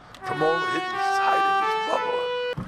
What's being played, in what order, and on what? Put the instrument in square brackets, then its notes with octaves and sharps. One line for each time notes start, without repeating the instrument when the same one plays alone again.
[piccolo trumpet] F#4
G4
A4
B4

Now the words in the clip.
from all hidden, it's hiding, it's bubble.